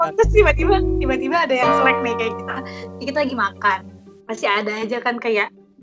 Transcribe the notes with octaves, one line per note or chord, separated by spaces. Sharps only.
G#1
E4 F#4
F#2 A#4 D5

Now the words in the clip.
kontes tiba-tiba tiba-tiba ada yang selek nih kayak kita. Kita lagi makan. Pasti ada aja kan kayak